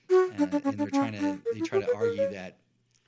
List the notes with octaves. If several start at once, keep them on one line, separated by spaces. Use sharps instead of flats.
F#4
D4
D4
C#4
D4
C#4
D4
A#4
E4
G4
B4
A#4
C#5